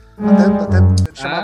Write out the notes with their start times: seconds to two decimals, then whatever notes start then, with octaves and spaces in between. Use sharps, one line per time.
0.22 G3 G#3
0.69 F#2